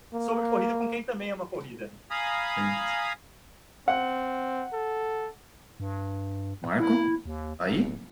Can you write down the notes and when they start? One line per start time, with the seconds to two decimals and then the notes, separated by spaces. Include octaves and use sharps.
0.13 A#3
2.11 F5 G#5 A#5 B5 D#6
3.88 C4 F#5
4.73 A4
5.80 G2
6.80 E4
7.26 D#2
7.70 D1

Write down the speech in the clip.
sobre corrida com quem também ama corrida. Sim. Marco, tá aí?